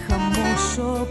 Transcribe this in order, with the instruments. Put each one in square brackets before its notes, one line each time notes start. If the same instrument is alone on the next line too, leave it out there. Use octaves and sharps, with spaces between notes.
[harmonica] F#4
D#4
D#4
F#4
G4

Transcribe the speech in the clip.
χαμόσο